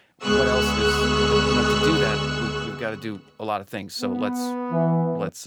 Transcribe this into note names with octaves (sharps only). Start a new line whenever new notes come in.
D2 G#3 B3 C#6 E6 F#6
B3
E3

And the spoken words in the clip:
What else is? But you know, to do that, we, we've got to do a lot of things. So let's let's